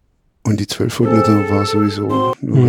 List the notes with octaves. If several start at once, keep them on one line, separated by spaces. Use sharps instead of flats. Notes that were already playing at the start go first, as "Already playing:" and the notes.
C4 G#4 A4
C4 F#4 C6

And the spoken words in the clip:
Und die 1200er war sowieso nur mhm.